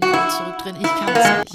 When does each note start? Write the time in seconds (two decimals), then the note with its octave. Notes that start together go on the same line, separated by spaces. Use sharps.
0.02 F#4
0.13 E4
0.84 E4
1.07 B3
1.15 A#3
1.25 G#3